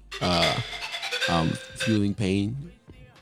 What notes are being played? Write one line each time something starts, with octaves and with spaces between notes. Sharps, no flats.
G4
A4
A4
F5
F5
A5
F5
G5
B4
C5
C5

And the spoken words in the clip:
uh, um, fueling pain,